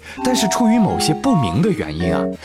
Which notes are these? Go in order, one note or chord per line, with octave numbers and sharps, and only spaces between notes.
C4 C#4 G4 G5 A5
E5 F#5 A#5
G#3 F4 G#4 F#5 G5
F5 A#5 C#6
D#4
F#3 C#4 G#4 A#4 C#5 E5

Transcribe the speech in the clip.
但是出于某些不明的原因啊，